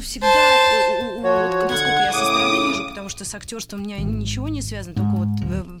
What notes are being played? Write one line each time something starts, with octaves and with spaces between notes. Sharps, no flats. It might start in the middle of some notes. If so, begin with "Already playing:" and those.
C5 A5
F3 F#4 C#5
D3 F#5 G#6
A2 C#3 D6 D#6
G#1
G#2
D1